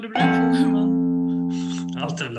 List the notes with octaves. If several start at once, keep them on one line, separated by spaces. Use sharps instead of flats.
F2 F#5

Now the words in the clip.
det beror på hur man... Allt är väl